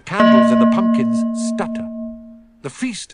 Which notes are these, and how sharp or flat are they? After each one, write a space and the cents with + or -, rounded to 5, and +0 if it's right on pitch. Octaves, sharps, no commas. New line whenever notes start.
A#3 -20 D#5 +40